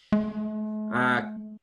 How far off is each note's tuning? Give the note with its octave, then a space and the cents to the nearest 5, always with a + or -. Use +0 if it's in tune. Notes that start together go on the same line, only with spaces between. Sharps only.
A3 -45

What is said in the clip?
А